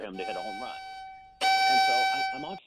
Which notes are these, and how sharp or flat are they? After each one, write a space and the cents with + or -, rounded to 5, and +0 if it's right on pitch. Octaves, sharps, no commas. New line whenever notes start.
G5 -40
G5 -35